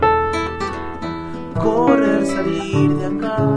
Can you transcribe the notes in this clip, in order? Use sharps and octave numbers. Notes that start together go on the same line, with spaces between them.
A4
C#4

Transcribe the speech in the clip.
Correr, salir de acá,